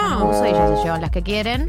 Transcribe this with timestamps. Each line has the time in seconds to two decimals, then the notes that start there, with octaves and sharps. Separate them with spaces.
0.20 G#2 G#5